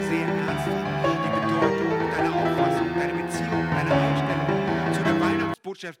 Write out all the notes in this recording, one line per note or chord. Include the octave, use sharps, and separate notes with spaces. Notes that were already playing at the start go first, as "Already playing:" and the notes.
Already playing: E2 G3
E3
G3
D2
G3
D2
E3 C#5
A2
C#5
A2
G3 A#4
E3
A4
E2
E3 G4
F4
E2
E4
C#3 F4
E2
F3
F3
E2
E2
D3
D2 C#4
D3
D2
G3
E2
E2
G2 E4
G2